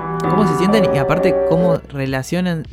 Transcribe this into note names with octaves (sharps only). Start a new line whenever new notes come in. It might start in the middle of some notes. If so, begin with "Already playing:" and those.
Already playing: E3 G3 B3 F#4
E3 G3 B3 F#4
F#3 C#4 G4 D5
F#3 C#4 G4 D5
A3 C#4